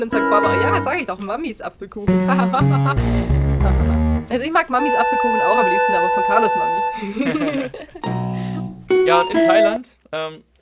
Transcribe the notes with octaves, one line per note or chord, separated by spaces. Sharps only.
C#4 E4 A#4 B4
G2 D#4
F#3
C#3
A#1
C#2
C2
D#2
B4 A5
B1 A#5
F#4
A#5
E4 E5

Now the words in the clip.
Dann sagt Barbara, ja, sag ich doch, Mamis Apfelkuchen. also ich mag Mamis Apfelkuchen auch am liebsten, aber von Carlos Mami. Ja, und in Thailand ähm,